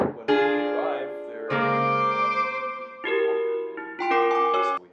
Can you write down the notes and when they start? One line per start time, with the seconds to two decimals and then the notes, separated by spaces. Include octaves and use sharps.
0.28 D4 F4 G#4
1.50 C#3 G#3 A#3 C5 D6
3.04 E4 F#4 G4 A#4
3.77 E4
3.99 F4 G5 C6 D7
4.11 C#4 A#4 D6 C7
4.31 G#5 D6
4.53 F#4 C#5 G#5 E6